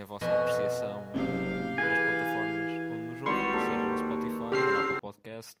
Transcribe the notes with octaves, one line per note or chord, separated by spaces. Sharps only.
F2 B2 F#4 D#5 G#5
F#1 C3 G4 F5
E3 G#4 B4 G#5
G#1 G3 E4 F#4 B4 D5 C6 C#6
D#2 A4 A#4
C#3 C4 G4 F6 C7